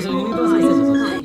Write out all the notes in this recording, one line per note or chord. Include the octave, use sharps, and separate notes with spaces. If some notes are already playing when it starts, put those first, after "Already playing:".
C4
E4
C#4
G#6